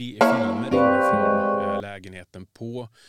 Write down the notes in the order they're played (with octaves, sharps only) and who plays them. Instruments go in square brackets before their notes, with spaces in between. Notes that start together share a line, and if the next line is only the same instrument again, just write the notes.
[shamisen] A#3 E4 C#5
[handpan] C4 G4 B4 [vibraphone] D5 F5 C#6
[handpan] G#3